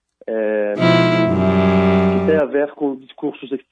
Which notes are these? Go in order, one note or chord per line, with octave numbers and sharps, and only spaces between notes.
B2 F3 E4
F#2 G3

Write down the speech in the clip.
é, que tem a ver com discursos